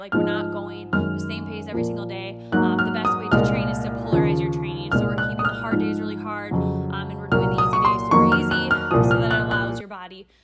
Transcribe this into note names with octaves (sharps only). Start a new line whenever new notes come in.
G#2 F3 G#3 F6
F#2 D#3 G#3 F6
A#2 F3 A#3
G#2 F#3 A#3 F#6
F6
D#6
C2 A#2 G#3 F6
D#2 C#3 F3
C2 A#2 G#3 F6
F#6
D#6
F6
G#2 F3 G#3 F6
F2 C#3 F#3
C2 A#2 F#3 A#3 F6
D#6
C#6
C6
F2 D#3 F#3 A#3 C#6
F6
F#6
F6
C2 A#2 F3 D#6
F6
F#6
F#6